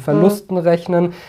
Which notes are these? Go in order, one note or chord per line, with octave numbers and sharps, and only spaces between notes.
G#3